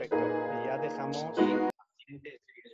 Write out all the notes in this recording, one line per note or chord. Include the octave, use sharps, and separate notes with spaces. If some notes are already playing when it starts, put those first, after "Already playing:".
A#2 A#3 D#4 G#4 B4
G#3 B3 D#4 F#4 B4